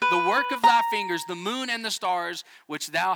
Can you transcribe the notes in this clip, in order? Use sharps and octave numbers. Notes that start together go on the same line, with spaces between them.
B4
A#5